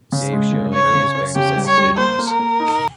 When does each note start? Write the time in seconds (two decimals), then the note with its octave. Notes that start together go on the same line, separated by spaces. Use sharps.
0.12 C#3
0.32 G#3
0.53 C#3
0.74 C#4 C#5
0.95 C#3
1.15 C#4
1.36 C#3 G4
1.56 G3
1.67 C#5
1.78 G3
1.97 A#3 C5
2.19 A#3
2.28 A#4
2.39 A#3
2.60 D#4